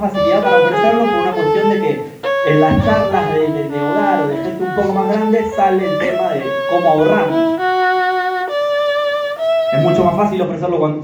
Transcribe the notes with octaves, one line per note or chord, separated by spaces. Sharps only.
D5
B4
G#4
G#4
A4
C#5
D5
G#4
E4
D4
E4
F#4
A4
C#5
D5
E5
C#5
B4
E4
F#4
D5
E5